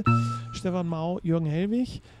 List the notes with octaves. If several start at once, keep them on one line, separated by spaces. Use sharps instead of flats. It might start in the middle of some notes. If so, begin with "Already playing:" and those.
A#2 E6